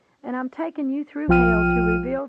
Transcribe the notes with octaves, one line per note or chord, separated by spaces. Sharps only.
B1 F3 F4 G5 F6 D#7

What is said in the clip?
and I'm taking you through hell to reveal